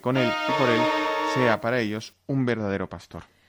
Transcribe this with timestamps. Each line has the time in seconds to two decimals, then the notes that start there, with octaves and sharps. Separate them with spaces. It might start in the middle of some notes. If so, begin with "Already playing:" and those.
0.15 D#4 F5
0.49 A4 A#4 C#5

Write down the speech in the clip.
con él y por él sea para ellos un verdadero pastor.